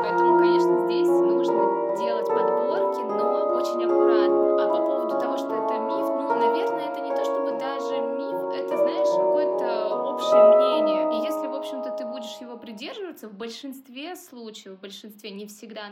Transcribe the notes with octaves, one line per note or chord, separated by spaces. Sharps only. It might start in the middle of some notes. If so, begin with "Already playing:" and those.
Already playing: F3 A#4
E4
F3
C#4
G3 A#4
G3
B3 A4
G3
G#3 G#4
F4
C#4 G#4
G#3
E4
C#4
A3
E4
A#3 A#4
A#3
C#4 C#5
A#3
C#4
F#3
E4 D5
F#3
G#3
B3
D#5
G#3 E5
D#4